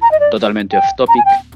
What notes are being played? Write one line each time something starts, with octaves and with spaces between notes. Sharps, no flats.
A#5
D#5
D5
G5
A#5
G#5
G5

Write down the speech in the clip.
totalmente off topic,